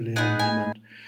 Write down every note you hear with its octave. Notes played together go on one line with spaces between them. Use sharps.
B3 D#4 G#4 F#5
G#5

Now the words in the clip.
leer, niemand